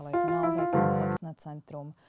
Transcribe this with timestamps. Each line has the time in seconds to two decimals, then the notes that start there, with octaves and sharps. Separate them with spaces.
0.13 F4
0.28 F4
0.43 E4
0.58 F4
0.73 G2 D3 F3 F4